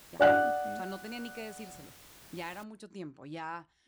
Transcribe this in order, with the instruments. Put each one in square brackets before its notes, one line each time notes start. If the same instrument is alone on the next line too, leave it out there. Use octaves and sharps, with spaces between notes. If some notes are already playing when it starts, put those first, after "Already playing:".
[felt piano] D5 F#5 F#6